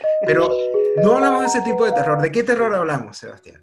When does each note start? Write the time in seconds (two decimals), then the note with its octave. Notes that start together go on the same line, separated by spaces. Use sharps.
0.04 D#5
0.27 F#4
0.51 B4
0.74 G#4
0.97 D#5
1.22 F#5
1.45 A#5
1.69 B4
1.92 F5